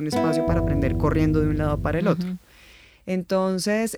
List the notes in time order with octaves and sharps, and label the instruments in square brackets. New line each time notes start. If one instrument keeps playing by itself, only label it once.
[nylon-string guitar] B3 E4
[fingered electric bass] G1 E2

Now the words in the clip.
un espacio para aprender corriendo de un lado para el otro. Entonces,